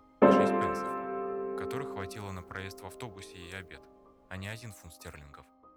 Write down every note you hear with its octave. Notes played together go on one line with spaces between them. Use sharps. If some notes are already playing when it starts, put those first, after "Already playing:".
G3 C4 F4 A4 C5